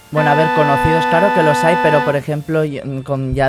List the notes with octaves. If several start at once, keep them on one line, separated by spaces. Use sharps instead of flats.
B3 A5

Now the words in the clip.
Bueno, a ver, conocidos, claro que los hay, pero por ejemplo, yo, mm, con- ya